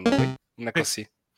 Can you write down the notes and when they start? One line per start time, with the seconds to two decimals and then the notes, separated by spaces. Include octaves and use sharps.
0.06 A#3
0.12 C#4
0.18 C3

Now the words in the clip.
¿no, güey? Una cosa así.